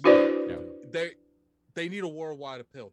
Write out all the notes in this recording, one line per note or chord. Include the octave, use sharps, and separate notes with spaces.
D4 E4 F#4 B4 C5 D5